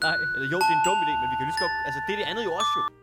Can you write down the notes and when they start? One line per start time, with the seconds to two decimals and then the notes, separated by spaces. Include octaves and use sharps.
0.02 F#6
0.61 A5
0.84 F7
1.57 A6
2.60 D6